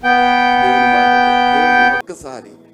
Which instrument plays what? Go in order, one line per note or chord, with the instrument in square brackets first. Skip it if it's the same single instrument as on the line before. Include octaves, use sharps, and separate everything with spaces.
[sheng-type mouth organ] B3 G5